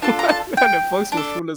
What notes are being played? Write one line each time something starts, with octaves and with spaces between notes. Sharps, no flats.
D4 F4 A4 A5
A#5
A5
G5
D4
A4